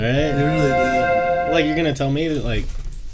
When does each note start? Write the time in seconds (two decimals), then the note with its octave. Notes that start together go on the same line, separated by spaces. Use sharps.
0.18 C5 F5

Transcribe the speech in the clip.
Right? You really did. like you're gonna tell me that like